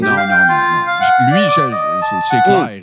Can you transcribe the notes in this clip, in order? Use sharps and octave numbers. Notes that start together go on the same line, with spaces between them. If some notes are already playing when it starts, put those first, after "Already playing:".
G4
F5
G5
F4
F5
F#5
D5
D6
D#5
A5
F#5